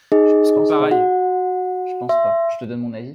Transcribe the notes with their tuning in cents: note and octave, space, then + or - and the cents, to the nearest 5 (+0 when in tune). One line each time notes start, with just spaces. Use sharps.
D#4 -10 G#4 +0 D#5 +5
F#4 +0 F#5 -25
E5 +25 C6 +0